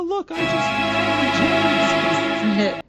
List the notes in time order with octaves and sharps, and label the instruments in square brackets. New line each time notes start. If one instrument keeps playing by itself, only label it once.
[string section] G#1 C#4 E4 F4 E5 G#5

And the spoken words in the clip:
look, I just confirmed that Janet exists.